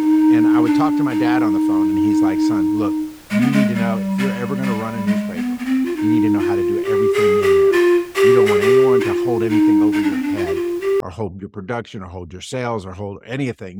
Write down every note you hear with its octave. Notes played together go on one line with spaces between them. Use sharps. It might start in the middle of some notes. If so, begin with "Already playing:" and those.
Already playing: D#4
D4
D#4
G#3
B3
G#3
G3
G3
G3
G#3
B3
B3
C4
F4
D#4
F4
G4
G#4
G4
F4
G4
G#4
G4
D#4
F4
D#4
D#4
D4
C4
D4
F4
G4
F4
G4